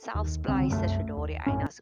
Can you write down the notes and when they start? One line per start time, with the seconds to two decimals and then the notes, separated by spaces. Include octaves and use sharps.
0.15 D#2
0.48 C2 D3 C4
0.69 C2 F#2 E3 A3
1.17 D#2
1.46 A#1 F#2 A2 C#4